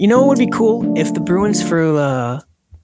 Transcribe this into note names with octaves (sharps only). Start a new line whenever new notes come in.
C#3 F#3 A#3 D4
F3 A3 D4
D#3 F#3 A3 D4 F4